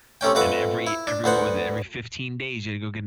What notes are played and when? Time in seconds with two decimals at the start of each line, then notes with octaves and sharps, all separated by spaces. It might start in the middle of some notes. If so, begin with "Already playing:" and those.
0.21 C3 A3 C#4 G5
0.35 F2 A3 B4 F#5 D6
0.87 E4
1.07 D4
1.24 D2 B3 C5 F#5